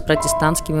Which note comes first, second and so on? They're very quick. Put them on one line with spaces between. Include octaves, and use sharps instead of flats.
E5 C6 B5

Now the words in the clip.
протестантскими